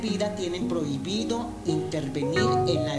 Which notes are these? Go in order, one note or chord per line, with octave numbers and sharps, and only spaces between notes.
G1 B2 F#4 D#6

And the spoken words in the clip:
vida tienen prohibido intervenir en la